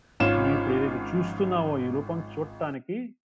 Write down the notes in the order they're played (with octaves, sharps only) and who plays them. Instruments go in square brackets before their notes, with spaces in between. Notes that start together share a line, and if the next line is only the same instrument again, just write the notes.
[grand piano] G#1 C#4 F4 E7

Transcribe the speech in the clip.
నీవు ఇప్పుడు ఏదైతే చూస్తున్నావో ఈ రూపం చూడటానికి